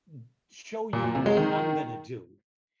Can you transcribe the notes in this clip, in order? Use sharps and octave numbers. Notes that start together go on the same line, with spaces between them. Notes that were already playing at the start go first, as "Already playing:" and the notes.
A#2
A#2
C3
G#3
D#3